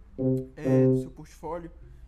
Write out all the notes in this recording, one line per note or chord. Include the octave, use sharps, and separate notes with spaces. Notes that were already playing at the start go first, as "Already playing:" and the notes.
C3
C3